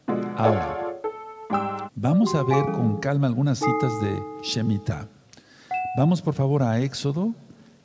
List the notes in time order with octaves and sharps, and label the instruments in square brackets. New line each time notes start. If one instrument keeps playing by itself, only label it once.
[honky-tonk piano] B2 D3 F3 G#3
F4 G#4 A4 C#5 D5 F#5
A4
G#2 G3 G5 E6
[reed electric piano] D5
F#4 G4 C6
[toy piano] G#4 F5 G#5
[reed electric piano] E3 G3 [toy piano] C#4 A4
[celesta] D#4 A4 G#5 D#6 C7
F#5 E7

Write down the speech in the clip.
Ahora, vamos a ver con calma algunas citas de Shemitah. Vamos por favor a Éxodo.